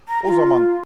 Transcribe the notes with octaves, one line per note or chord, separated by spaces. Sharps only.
A#5
F4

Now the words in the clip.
O zaman